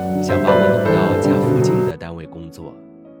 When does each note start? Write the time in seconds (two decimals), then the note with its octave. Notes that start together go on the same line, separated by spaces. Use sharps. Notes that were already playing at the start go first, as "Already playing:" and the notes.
Already playing: F#2 D5 F#5
0.10 D3 F#3
0.28 G2 C5 E5
0.47 F#3 B4 D5
0.66 A2
0.85 E3 G3 A4 C5
1.04 G2
1.24 D3 G3
1.43 B2
1.61 F#3